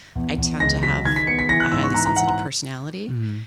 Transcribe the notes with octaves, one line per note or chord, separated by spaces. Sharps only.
E2
E2
C#2 A#6
F#3 B6
D#3 G#6
B6
B3 C#7
B6
E3 A#6
F#6
G#2 E6
C#6
E3 A#5
A#5
E3 F#5
A#5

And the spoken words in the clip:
I tend to have a highly sensitive personality,